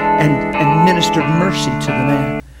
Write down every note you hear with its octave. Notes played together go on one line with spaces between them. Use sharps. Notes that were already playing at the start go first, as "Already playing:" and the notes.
Already playing: E3 G#3 D4 A4
E3 G#3 D4 A4
D3 A3 D4
D3 A3 D4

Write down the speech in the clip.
and, and ministered mercy to the man.